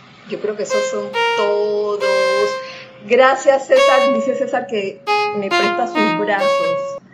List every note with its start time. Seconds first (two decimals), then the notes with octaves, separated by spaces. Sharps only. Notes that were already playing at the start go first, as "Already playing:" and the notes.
0.70 C5
1.14 A#4
2.01 C5
3.76 C#5
5.07 G#4
5.51 F4
5.95 D#4
6.39 C#5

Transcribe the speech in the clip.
yo creo que esos son todos. Gracias, César. Dice César que me presta sus brazos.